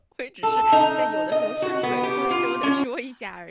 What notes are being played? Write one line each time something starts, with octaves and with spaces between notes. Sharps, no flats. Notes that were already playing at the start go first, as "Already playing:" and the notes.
A4
D#4
D#5
F#4
B3
G4
F4
C#4